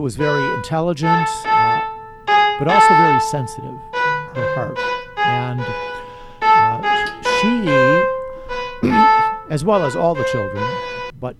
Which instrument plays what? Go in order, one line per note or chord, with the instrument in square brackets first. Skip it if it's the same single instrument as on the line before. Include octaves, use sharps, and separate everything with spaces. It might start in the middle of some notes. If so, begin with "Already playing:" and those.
[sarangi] B4
A4
A4
G#4
A4
B4
C5
B4
G#4
B4
A4
G#4
B4
C5
B4
A4
B4
C5
B4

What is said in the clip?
was very intelligent, uh, but also very sensitive, her heart. And uh, she, as well as all the children, but